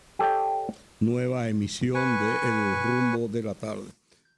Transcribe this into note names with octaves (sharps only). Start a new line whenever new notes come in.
G4 A4 C#5 D#5 G5
B4 G#5 C#6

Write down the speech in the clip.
nueva emisión de El Rumbo de la Tarde.